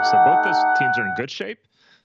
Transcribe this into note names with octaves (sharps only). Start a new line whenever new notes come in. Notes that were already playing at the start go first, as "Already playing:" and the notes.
Already playing: A3 D#4 G4 F#5
F#5